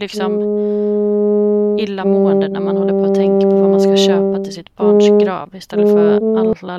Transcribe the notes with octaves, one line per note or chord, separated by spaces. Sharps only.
G#3
G3
G3
G#3
G#3
A3